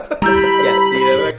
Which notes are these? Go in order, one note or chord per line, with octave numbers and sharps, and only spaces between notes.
G3 E4 G4 A#5 B5 E6 G6